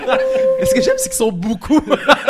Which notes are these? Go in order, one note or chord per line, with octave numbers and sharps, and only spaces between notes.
C5